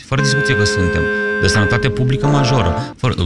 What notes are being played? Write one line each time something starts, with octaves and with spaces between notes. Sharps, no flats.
G#3 C5
F3 A3 D4